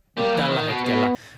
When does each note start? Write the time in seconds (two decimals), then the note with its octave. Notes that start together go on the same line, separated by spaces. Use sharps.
0.17 G3 A#3
0.34 E3
0.50 D#3
0.68 B2
0.85 B2 B3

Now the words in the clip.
tällä hetkellä